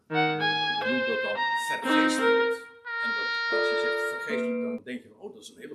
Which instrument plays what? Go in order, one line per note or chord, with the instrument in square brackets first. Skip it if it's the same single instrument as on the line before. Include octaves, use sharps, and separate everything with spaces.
[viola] D#3 F#5
G#5
C5
A#5
C4 D#4
A#4
[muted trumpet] A#4
[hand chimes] F4 A4 D5
A#3 B4 D7